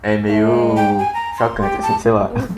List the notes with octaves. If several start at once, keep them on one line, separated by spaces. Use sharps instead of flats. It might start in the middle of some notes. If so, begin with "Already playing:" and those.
G5
G#5
A#5
C6
G4
A5